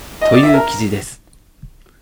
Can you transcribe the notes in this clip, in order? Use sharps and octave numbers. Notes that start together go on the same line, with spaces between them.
D#5
D5
E5
A#4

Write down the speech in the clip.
という記事です。